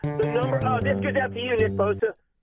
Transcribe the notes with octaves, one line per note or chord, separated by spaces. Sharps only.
D3
D3
C3
A2
G2
G2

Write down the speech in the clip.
the number. Oh, this goes out to you, Nick Bosa.